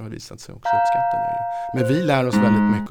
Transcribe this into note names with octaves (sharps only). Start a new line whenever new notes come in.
F5 A#5 G6
C5
G#2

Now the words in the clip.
har visat sig också uppskatta det. Ju. Men vi lär oss väldigt mycket